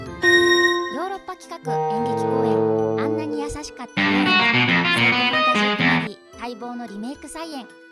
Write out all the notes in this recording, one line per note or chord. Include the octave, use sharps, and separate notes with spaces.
F4 A#6
D#3
A2
A#4
G2
F#4
A#3
B2
F2
F4
A#2
B3
D#5
G#3
E2